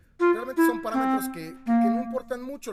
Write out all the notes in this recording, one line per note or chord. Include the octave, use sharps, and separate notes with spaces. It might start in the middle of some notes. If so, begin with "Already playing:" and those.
F4
E4
C4
A#3